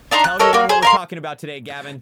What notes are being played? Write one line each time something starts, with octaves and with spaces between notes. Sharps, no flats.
D4 D#4 A#5 C6
F#6
A4 A#4 C#5 D#5
A#3 F#4
G#4 C5
A#4 F5 C6